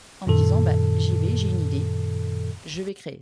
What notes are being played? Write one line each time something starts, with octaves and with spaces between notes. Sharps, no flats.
F#2 A#2 D#3 A4